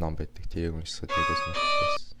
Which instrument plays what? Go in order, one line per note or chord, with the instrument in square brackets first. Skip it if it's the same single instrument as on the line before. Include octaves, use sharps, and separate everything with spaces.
[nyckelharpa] C#5 D#6
D5 D#5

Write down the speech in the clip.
ном байдаг. Тэрийг уншсад айгүй сонирхолтой байсан.